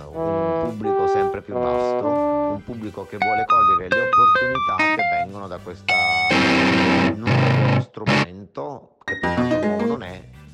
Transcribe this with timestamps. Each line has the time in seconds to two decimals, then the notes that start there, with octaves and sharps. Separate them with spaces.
0.15 E3
0.84 G4
1.51 B2
2.03 D4
3.22 F#5
3.50 D#6
3.92 C5
4.13 D#6
4.35 C5
4.55 D6
4.79 D#4
4.99 F5
5.89 F#5
6.31 F#2 F#3 C4 E4 G4 C5
7.27 G#2 C3
8.07 C#3 G#3 A3 D4 F#4 B4
9.08 A#6
9.23 F2
9.37 B2
9.51 D#4
9.63 G#3
9.79 A#3